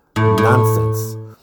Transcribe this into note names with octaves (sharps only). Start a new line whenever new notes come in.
A2
A2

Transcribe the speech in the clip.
Nonsense.